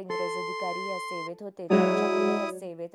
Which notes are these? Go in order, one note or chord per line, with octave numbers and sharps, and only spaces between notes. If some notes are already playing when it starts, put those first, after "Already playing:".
A4 C6
F#3 G#3 E4 F#4 C#5 D5 D#6